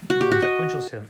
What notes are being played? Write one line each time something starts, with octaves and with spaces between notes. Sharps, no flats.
F#4
G4
F#4
D#5